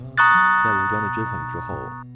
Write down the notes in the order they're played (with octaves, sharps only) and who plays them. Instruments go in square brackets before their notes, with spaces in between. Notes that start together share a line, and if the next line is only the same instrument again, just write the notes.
[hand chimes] A#5 C#6 D#6 F#6 A6